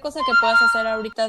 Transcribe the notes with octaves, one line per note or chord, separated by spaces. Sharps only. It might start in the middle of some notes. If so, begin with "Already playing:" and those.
C6
F6
A#5
F6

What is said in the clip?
cosa que puedas hacer ahorita